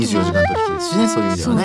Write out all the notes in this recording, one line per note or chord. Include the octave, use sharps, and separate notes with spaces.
E4
F4
D5
G5
A4
G4
F4
E4